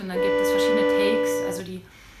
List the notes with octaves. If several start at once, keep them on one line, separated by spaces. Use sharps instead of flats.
D4 B4